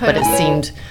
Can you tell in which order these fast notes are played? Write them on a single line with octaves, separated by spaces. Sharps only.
A#5 G#5 E4 B4 C#5